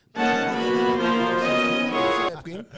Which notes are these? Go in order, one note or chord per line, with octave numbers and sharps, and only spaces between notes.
A#3 C#4 D#4 F#5 A5
A#3 B3 F#4 B4 B5
F3 A#3 F4 A#4 C5
B3 C#4 D#5
E4 F4 G#4 A#4 C#5 F#5